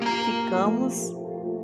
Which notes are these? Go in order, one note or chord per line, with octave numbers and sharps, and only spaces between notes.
A#3 A#5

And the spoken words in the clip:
ficamos